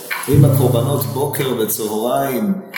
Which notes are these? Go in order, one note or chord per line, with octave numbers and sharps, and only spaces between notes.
A2 C#3